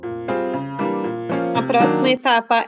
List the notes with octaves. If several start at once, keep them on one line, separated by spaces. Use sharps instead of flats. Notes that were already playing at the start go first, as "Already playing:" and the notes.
A#2
G3 C4 F4 G#4
C#3
E3 G3 A#3 D4
A#2
F3 A#3 C#4 F4
C3
D#3 F#3 A#3 D4